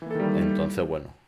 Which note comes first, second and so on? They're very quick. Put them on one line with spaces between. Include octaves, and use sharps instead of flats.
E3 A#3 A4 D#3 G3